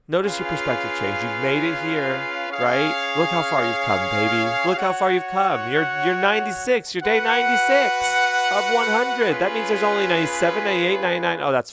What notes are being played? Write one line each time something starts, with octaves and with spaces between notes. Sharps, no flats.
C#4 F4 G#4 B4 F5
C#4 G#4 C#5 F5
F#4 C#5 F#5
F#4 B4 F#5
C#4 F4 G#4 B4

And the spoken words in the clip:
Notice your perspective change. You've made it here, right? Look how far you've come, baby. Look how far you've come. You're you're 96. You're day 96 of 100. That means there's only 97, 98, 99. Oh, that's